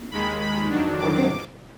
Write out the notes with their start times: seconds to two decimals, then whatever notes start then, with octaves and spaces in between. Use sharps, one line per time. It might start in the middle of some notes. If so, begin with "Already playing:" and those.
0.11 D#2 D#3 G#3 B5
0.40 B5
0.69 F2 D#3 F#3 D4
0.98 D6